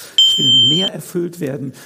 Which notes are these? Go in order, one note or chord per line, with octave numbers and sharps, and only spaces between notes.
G7